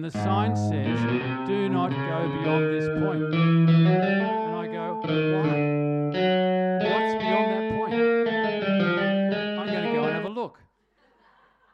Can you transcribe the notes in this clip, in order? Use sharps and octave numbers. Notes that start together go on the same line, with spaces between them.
G#2
A#2
A#2
B2
C3
C#3
C#3
D#3
E3
E3
F#3
G3
A3
E3
D#3
D3
F#3
G#3
A3
A3
A#3
A3
G#3
G3
F3
G3
G#3
G#3
A#3
G#3